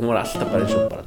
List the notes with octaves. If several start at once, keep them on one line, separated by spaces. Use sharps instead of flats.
E5
F3 D#5
A2 E5
D#5
A2 C#5